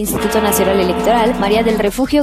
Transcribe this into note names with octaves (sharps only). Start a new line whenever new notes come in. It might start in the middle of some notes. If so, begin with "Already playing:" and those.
B1 A#3 A4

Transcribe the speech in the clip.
Instituto Nacional Electoral, María del Refugio